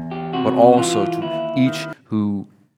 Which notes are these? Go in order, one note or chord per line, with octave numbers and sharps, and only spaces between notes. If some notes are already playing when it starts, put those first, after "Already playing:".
Already playing: E2
G4
C3 F#4
F#4
E3 F4
D#2 E4
D#3